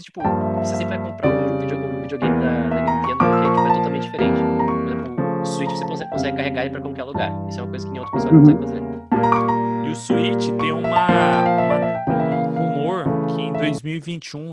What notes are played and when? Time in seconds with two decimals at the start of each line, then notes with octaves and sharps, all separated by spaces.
0.20 G5
0.25 G2 F3 A#3 A5
0.41 E5
0.57 E5
0.74 E5
1.23 F2 C#3 G3 D5
2.22 E2 E3 A#3
2.71 E5
2.87 A#5
3.04 C#6
3.20 A#2 F3 A#3 D6
3.33 E6
3.45 C#6
3.57 A#5
3.70 A5
4.19 F2 E3 G3 A#3
4.59 A#5
4.68 C#6
5.17 C#3 F3 A3
5.67 A#5
5.83 A5
5.99 G5
6.12 E5
6.16 F2 C#3 G3 F5
7.14 G2 E3 G3 A5
8.03 C#6
8.13 E2 C#3 G3 A#3 A#5
9.12 A#2 G3 A#3 A5
9.23 A#5
9.32 D6
9.36 C#6
9.48 A#5
10.10 A#2 G3 A#3
10.59 C#6
10.84 E5
10.96 A5
11.09 A#2 F3 A#3 F5
11.21 G5
11.33 G5
11.46 F5
11.58 E5
11.70 D5
11.82 E5
11.95 G5
12.07 C#3 E3 A#3 G5
12.19 E5
12.32 F5
12.56 F5
13.06 C#3 E3 A3
13.55 E5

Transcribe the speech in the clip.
e, tipo, você sempre vai comprar o, video- o videogame da, da Nintendo porque, tipo, é totalmente diferente. Por exemplo, o, o Switch você consegue, consegue carregar ele para qualquer lugar. Isso é uma coisa que nenhum outro console Uhum. consegue fazer. E o Switch tem uma, uma- um rumor que em 2021